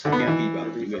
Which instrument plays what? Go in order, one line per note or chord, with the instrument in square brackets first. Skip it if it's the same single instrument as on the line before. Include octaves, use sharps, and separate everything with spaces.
[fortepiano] D3
B3
B2
E3